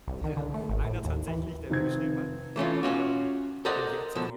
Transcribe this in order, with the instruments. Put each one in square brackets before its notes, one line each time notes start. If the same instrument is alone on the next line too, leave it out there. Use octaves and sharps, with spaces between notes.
[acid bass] C2
D#3
D3
A3
G#1
A2
D#2
E3
[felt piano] F1 D#3 C4 G#6
[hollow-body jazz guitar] E3 A3 C#4 F4
C#4 F4 F#4
A4 A#4 C5 D5 D#5 F#5
B2 F3 A4